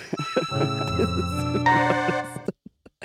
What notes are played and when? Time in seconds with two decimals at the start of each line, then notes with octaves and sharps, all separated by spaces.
0.17 E6
0.49 A2 C#3
0.91 F2
1.30 B2 D4
1.66 C5 D5 F#5 A#5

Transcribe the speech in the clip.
det är den sura rösten.